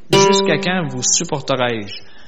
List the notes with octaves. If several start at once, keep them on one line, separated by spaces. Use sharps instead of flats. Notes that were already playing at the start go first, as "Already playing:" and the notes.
G3 D5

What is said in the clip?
Jusqu'à quand vous supporterai-je?